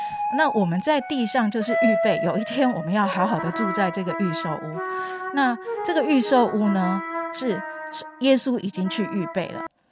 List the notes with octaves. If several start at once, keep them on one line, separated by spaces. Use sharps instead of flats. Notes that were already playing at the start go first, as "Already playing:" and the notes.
Already playing: G#5
F#5
D#5
E5
D#5
C#5
D#4
D#4
E4
F#4
E4
E4
F#4
A#4
G#4
D#4
E4
F#4
E4
E4
D#4
D#4
E4
E4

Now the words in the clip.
那我们在地上就是预备，有一天我们要好好的住在这个预售屋。那这个预售屋呢？是是，耶稣已经去预备了，